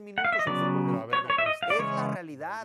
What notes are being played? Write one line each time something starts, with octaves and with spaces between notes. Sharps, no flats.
F#5
F5
E5
D#5
C#3 F#3 B3 D5
C#5
C#5
E5
D#5
F5
D5
C#3 E3 G#3 C#4 C#5